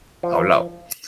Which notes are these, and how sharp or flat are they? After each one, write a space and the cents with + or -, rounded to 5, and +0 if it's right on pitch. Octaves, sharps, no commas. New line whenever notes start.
F3 -20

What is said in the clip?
hablado.